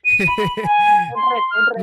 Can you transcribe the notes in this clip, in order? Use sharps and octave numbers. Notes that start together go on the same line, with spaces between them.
D#7
B5
G#5
C6
F6